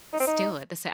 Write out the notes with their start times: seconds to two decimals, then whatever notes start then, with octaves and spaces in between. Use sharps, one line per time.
0.13 D#4
0.20 C4
0.27 D#4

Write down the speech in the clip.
still at the same.